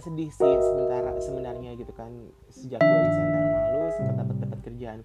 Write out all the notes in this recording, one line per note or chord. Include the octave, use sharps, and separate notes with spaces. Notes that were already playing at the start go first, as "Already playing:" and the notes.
F#4 A#4 D#5 E5
D#3 F3 D4 E5
G#4
A2 C3 G3